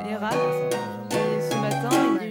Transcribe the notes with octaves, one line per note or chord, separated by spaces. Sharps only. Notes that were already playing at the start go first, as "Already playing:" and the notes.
Already playing: G#2
D#3 F#3 B3 G#5
G#2 A#5
D#3 F#3 B3 A5
C#3 G#5
G5
F#3 A#3 C#4 E4 G5